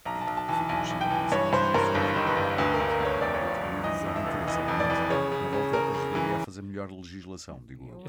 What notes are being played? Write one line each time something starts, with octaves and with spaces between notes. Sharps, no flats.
B1 A#5
A5
B1
A5
E3 A5
B1 G#5
B1
G5
E3
G2 C#5
G2 C5
G2 A#4
G1
D#3
B4
G1
D2 B4
A#4
D2
A#4
D2 C#5
D2 D5
C#5
F3 D5
D2
E3 D#5
F2
E5
F1
E3 D#5
F2
D5
E3
C#3 C#5
C#3
C#3
C#3 A#4
C#3
E3